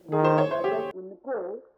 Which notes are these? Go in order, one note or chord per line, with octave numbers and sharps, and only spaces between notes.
D#3 G#4
C5
C#5
C5
G4